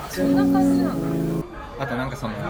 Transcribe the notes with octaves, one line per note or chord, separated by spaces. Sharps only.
B2 F#3 A#3 C#4
C#3 E3 A3 C#4